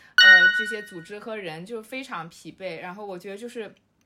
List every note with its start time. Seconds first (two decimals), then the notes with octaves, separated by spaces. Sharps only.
0.18 F#6 A#6